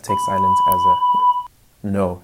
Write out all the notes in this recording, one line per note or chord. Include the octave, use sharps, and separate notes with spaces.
B5